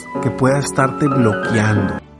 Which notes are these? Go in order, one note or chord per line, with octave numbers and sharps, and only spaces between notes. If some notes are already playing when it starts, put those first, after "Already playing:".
Already playing: B5
C#3 F#3
C#3 F#3
C#3 F#3 E6
D#6
C#3 F#3 E6
F6
F#6
C#3 F3 G#3 G6
G#6
G6
C#3 F3 G#3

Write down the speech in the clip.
que pueda estarte bloqueando,